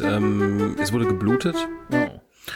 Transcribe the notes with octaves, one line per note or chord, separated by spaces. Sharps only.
D4
F#4
G4
A4
D4
F#4
G4
E4
D4